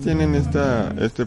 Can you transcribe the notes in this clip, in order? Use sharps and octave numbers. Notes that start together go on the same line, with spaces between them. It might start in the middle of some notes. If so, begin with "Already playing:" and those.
Already playing: C#3
E2
C#3 B3
A#3
A3
F2 G#3